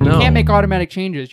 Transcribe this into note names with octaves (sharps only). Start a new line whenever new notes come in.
E1 A1 C#3
D#2